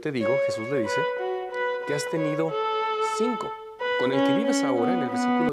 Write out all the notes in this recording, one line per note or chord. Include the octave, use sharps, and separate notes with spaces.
C#5
C#5
B4
F#4
B4
B4
C#5
A4
B4
C#4
C#4
B3
B3